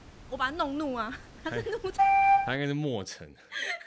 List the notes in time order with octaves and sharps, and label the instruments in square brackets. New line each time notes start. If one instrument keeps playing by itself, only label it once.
[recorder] G5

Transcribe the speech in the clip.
我把他弄怒啊。他是怒沉，他应该是默沉，